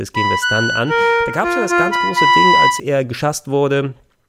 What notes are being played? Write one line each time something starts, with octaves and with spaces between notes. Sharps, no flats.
B5
F#6
A#4
F4
F4
B5
B5